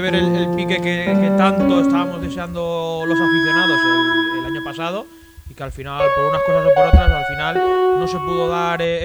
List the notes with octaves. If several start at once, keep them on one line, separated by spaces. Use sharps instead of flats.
F3
G3
C#4
E4 G#6
C#5
F#5
F#4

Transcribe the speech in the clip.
ver el, pique que, tanto estábamos deseando los aficionados el, año pasado y que al final, por unas cosas o por otras, al final no se pudo dar eh,